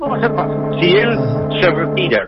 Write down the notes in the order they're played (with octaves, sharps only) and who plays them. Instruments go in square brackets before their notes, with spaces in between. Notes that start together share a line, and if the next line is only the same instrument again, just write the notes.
[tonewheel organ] D3 G#3 A3 C4